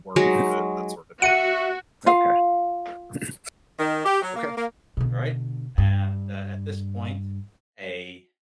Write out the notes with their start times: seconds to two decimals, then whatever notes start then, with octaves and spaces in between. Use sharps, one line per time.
0.16 F#3 G#3 D#4
1.22 F#4 E5 F#5 C#7 D#7
2.06 F4 F5
3.79 D#3
4.05 G4
4.22 F#3
4.36 A#3
4.57 A#3
4.97 B2 D3
5.78 G2